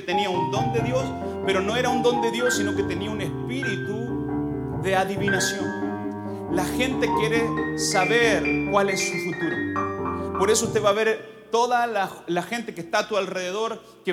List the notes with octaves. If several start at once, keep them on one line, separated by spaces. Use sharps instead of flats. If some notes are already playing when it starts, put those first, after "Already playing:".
G3 G#5
C3 A#5
C2 G5
C2 F5
F2 F5
G3
F2 F5
D#3
D3 G5
F3 G#5
A#5
F3
F6
G6
G2
D2
D2
C3
F3
C3 G6
C3
D2
D2
C3
C2
G3
C2
G6
G3 G#6
G#2
G#2
G#2
G3
D2
D2
D2
A#5
D#3 C6
D#2
D#3 A#6
D#3
C7
D3 D7
D2
D3 D7
G3
F3 C7
D7
F3 C7
F3 A#6
G#6
G2 A#6
G3 D6
F2
D6
G3
D6
G3
C2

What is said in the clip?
tenía un don de Dios, pero no era un don de Dios, sino que tenía un espíritu de adivinación. La gente quiere saber cuál es su futuro. Por eso usted va a ver toda la, gente que está a tu alrededor, que